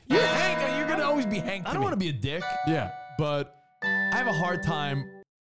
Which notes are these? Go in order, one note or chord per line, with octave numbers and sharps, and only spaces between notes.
E3 A#3 D#4
D5 F#5 B5
G2 G3 A5 B5 A6